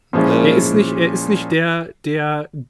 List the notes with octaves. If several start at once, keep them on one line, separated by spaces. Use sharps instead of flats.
A#2 F3 G#3 C#4 E4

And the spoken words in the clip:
Äh, Er ist nicht, er ist nicht der, der